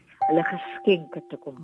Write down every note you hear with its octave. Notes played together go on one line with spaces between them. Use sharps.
D5 G5
F4
F4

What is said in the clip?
hulle geskenke te kom